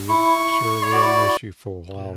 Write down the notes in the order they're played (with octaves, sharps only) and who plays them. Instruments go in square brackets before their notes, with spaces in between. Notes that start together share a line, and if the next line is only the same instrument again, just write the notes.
[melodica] E4 [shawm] C#6
[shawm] C#5
[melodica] F#4 [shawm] D5
[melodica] E4
F#4